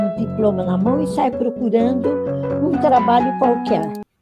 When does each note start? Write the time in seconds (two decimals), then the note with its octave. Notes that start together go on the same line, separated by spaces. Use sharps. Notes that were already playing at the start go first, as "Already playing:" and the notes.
Already playing: G#3 E5
0.16 F#1
0.39 F#3
0.63 F#1
0.86 B1 B4
1.09 G#3
1.33 B3 C#5
1.56 G#3
1.80 F#2 C#5
2.03 F#2 B4
2.26 C#3 C#5
2.43 B4
2.50 F#2 C#5
2.73 B3 F#5
2.96 F#3 B5
3.20 F#3 G#5
3.43 B3 G#5
3.67 G#3 G#5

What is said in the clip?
um diploma na mão e sai procurando um trabalho qualquer.